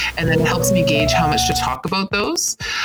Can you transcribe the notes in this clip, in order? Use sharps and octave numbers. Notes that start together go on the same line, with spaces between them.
B2 G3 B3 B4
A#4
B4
B2 G3 B3 C#5
C#2 B2 A#3 E5
E5
F#5
C#2 B2 A#3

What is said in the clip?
And then it helps me gauge how much to talk about those.